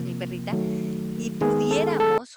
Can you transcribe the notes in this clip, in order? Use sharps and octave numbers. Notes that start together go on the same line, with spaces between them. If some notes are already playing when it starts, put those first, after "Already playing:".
Already playing: C3 F3 A#3
D#3 F#3 A3
D#3 G#3 B3 G#4
A4
A4